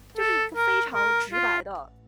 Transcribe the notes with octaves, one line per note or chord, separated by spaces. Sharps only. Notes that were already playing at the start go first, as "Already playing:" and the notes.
A4
A#4
A#4
F4